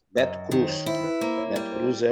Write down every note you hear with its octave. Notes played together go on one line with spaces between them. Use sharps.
F#2 D#5
D#3
C5
C#5
E4 C5
B4
A#3 C5
C#5
G3 C#5
C5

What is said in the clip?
Beto Cruz. Beto Cruz é